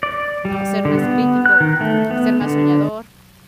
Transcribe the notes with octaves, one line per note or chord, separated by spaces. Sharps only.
D5
G3
D3
B3
F#6
D#3
A3
B3
D3